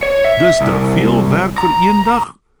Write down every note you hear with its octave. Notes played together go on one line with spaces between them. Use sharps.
C#5
E5
C2
A#5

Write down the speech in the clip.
"Dis te veel werk vir een dag,"